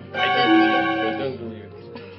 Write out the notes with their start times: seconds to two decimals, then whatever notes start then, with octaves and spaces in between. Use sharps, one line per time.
0.15 C5 C#5 F#5 G5 C#6
0.46 E4